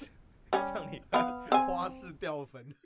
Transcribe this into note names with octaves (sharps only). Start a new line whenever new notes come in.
G3 C#4
B3 F5
C4 G#5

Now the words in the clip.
上礼拜 花式掉分，